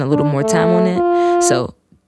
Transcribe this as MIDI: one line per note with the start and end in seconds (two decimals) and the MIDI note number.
0.12 0.30 62
0.41 0.87 57
0.96 1.58 65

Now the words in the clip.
a little more time on it. So